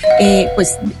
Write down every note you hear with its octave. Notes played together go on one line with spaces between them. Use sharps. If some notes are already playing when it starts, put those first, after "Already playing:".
D#5
F#5
F5
B4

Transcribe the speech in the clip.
eh, pues